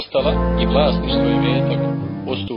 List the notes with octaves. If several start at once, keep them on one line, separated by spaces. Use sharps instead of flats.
A#1 F3 A3 C4
C#3 E3 A#3 C#4
G2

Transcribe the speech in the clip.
stala i vlasništvo i metak ostao